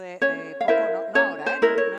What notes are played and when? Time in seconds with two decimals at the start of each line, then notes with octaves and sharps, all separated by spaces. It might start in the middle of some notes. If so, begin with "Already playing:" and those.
0.22 C#4 C#5
0.61 F5
0.68 E4 A#4 C5 E5
1.15 C#4 C#5
1.46 C5
1.62 E4 A#4
1.78 C#5